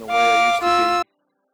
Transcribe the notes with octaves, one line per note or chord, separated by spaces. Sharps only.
F5 D6
F4 E6